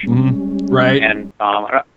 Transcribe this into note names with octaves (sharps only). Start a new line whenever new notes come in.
G3 G#3 C#4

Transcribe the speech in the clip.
hmm Right. And um,